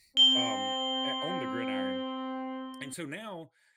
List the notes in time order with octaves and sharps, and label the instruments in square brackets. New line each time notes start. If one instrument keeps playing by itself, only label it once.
[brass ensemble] C4 [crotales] G7